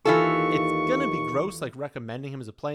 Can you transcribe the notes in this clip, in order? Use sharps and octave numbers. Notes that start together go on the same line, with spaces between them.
D#2 E3 F4 A4 C#6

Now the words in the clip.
it's to be gross, like recommending him as a play.